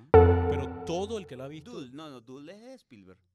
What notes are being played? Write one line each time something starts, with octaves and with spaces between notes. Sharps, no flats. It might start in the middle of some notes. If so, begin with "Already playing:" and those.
F2 A4 F#5